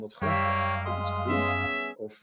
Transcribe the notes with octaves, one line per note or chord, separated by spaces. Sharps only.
F#2 G3 A#3 C#5 E5 F5 G5
G#3 C6 D#6
B3 C#4 G#4 E5